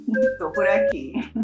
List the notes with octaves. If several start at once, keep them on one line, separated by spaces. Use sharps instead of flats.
C5
C#5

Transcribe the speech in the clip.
Tô por aqui.